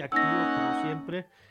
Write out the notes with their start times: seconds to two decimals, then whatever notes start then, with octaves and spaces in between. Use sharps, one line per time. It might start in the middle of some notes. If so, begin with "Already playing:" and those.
0.12 A#3 C#4 D#4 F#5 E6 A#6